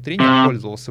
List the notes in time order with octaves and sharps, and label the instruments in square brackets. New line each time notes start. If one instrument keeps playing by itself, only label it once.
[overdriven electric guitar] C3